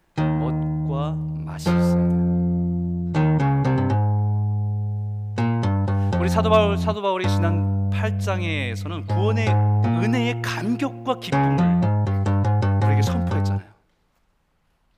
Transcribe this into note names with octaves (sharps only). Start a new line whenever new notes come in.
D#2 D#3
F2 F3
D#2 D#3
C#2 C#3
C2 C3
G2
G#2
A#2
G2
G2
F2
G2
G#2
G#2
A#2
C#2 C#3
F2 F3
G#2
G2
G2
G#2
G2
G#2
F2
G2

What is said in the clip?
멋과 맛이 있어야 돼요. 우리 사도 바울 사도 바울이 지난 8장에서는 구원의 은혜의 감격과 기쁨을 우리에게 선포했잖아요.